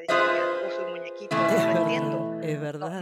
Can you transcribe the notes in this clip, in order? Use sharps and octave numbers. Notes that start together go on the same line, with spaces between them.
F4 G#4 B4 C5 D#5 E5
B2 E3 A3 E4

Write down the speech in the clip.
dicen que uso un muñequito, no lo entiendo. Es verdad.